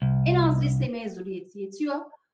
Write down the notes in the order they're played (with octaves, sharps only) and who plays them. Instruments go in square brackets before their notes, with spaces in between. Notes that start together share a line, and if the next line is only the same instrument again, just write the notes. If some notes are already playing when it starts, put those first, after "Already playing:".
[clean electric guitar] C2